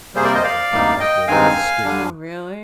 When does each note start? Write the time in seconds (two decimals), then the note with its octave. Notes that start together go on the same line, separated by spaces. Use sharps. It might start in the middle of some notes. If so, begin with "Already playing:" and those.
0.15 C3 G3 A#3 G#4 C5
0.24 A#4 D5
0.35 C5 D#5
0.43 D5 F5
0.72 D2 C3 G3 A#3 D#4
1.00 D#5 G5
1.27 G2 D#3 G#3 C4 D#4 F5 G#5
1.85 D3 G3 D4